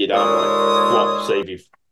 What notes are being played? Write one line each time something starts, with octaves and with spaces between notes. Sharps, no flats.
D#2 A#2 G#3 A4 C#5 D#6